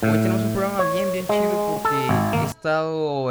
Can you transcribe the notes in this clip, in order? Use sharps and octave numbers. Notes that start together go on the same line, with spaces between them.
A2
C#5
G#3
A4
G#1
A#3